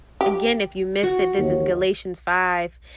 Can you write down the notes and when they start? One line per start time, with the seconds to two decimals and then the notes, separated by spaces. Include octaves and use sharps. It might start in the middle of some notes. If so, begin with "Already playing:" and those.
0.21 G4
1.03 F#4 F#5
1.38 D#2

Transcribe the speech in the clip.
Again, if you missed it, this is Galatians 5